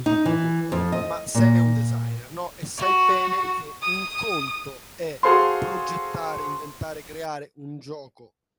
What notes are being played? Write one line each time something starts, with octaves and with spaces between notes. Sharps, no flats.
D#4
E3
F2
D#5
A#2
F#4
D#6
F#4 G#4 A4 C5 F5 C6